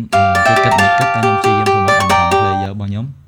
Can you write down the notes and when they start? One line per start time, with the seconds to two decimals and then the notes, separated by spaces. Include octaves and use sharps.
0.13 G4 F5
0.35 D5
0.45 E5 G5
0.56 G4
0.71 A#5
0.78 G4 F5 A5
1.01 G4
1.23 G4
1.44 G4
1.66 G4
1.88 D5
2.00 C#6
2.09 D5 G5 A#5
2.31 G4